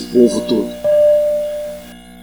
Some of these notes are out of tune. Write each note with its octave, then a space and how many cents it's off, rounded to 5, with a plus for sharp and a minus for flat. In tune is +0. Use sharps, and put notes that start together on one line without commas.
D5 +25
D5 +20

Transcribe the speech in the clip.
povo todo?